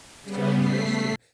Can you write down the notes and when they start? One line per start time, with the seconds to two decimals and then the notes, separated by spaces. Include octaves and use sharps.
0.22 C#3 G3 B3
0.58 A3 B6 C7